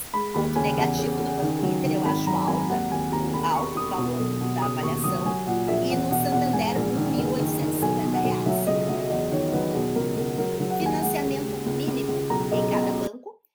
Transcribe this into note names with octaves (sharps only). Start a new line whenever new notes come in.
G#3 B5
D#2 B5
C#3 G#5
E2
C#3
C#3
D#3
F#3
D#3
G#1 B5
F#2 A#5
G#1 G#5
D#2 F#5
D#2 G#5
D#2 A#5
E1 B5
E1 C#6
E1 D#6
B2
B1
B2
C#3 D#6
D#2 C#6
F#3 D#6
F#3 G#5
A#2 F#5
A#1 E5
E2 F#5
B2 F#5
E2 F#5
G#2 G#5
A#1
D#3
F#1
D#3
D#3
B1 G#5
B2
F#5
B1
F#3 E5
C#2 D#5
F#3 E5
E2 D#5
D#3 C#5
F#3 B4
B2 G#4
C#2 A#4
C#2 A#4
F#3 A#4
A#4
F#3
F#5
D#2
G#5
G#3 F#5
C#3
G#3
C#2
C#2
C#2
B1 A#5
B1 D#5
B2 D#5